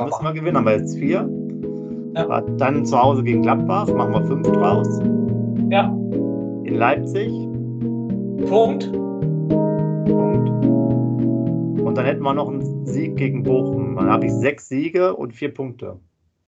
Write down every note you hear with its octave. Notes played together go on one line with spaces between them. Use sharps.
D#3
G#3 B3 E4
D#3
G#3 B3 E4
A#3
D#4 G#4 B4
A#3
D#4 G#4 B4
A#2
A#3 E4 A#4
A#2
A#3 E4 A#4
E3
G#3 D#4 G4 B4
E3
G#3 D#4 G4 B4
A#2
G3 A#3
A#2
G3 A#3
G3
C#4 E4 G#4 B4
G3
C#4 E4 G#4 B4
B2
A#3 E4 A#4
B2
A#3 E4 A#4
G3
C#4 G4 A#4
G3
C#4 G4 A#4
D#3
G#3 D#4 A#4
D#3
G#3 D#4 A#4
B2
A#3 C#4 E4
B2
A#3 C#4 E4
E3
G3 A#3 D#4 G#4
E3
G3 A#3 D#4 G#4
C#3
G3 C#4 G4 B4
C#3
G3 C#4 G4 B4
A#2
G3 C#4 E4
A#2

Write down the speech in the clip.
Da müssen wir gewinnen, haben wir jetzt vier. Ja. Dann zu Hause gegen Gladbach, machen wir fünf draus. Ja. In Leipzig. Punkt. Punkt. Und dann hätten wir noch einen Sieg gegen Bochum. Dann habe ich sechs Siege und vier Punkte.